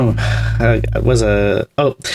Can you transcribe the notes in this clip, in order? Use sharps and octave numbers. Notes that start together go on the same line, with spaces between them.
A1 D3